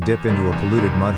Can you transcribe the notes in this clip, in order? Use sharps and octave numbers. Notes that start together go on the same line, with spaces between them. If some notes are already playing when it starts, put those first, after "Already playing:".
E2
C3 D#3 G3
E2
C3 D#3 G3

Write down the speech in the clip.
dip into a polluted mud